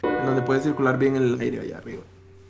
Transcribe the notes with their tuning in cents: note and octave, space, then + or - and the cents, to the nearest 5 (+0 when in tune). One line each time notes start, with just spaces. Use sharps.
D4 +40 F#4 -25 B4 +0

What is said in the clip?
en donde puede circular bien el aire allá arriba.